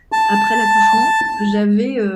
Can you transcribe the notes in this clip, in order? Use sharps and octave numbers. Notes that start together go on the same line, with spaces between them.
A5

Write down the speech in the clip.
après l'accouchement. J'avais